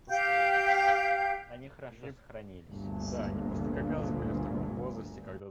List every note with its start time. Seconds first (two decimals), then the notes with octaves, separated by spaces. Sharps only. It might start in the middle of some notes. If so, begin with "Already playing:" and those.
0.09 G4 F5 G5 G6
2.68 G1 D2 A#2